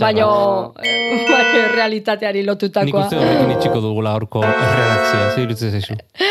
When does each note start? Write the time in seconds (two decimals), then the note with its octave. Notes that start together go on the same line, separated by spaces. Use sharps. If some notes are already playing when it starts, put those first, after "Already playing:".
0.16 A#2
0.83 A#3 B6 C#7 G7
1.27 B4 E7
3.09 D#2 D#3 F3 A#3 G5
4.42 A3 A#3 F#4 C5 E5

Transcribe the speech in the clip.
baino, baino realitateari Nik lotutakoa. uste horrekin itxiko dugula horko erredakzioa, zi iruditzen zaizu.